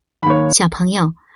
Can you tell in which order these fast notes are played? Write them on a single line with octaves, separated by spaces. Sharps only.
D#3 B5 D#2 C#5